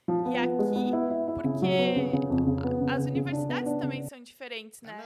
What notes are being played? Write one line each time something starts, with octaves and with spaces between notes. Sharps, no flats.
F3
B3
B3
G#3
B3
E4
E4
E4
C#3
F#3
B3
C#3
C#3
F2
C#3
B3
C#3
C#3
C#3
D4
B3
D4
C#3